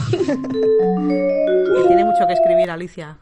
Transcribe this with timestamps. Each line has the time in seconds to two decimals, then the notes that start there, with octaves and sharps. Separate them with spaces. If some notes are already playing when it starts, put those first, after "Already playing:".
0.21 C4
0.54 A4
0.79 F#3
0.97 D4
1.10 C#5
1.29 D#5
1.47 F#4
1.66 F4
1.84 F5
2.33 E5